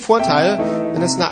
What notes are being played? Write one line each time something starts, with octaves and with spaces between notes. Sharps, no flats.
C3 E5 G5
E3 A3 D#4
C3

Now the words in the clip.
Vorteil, wenn es in einer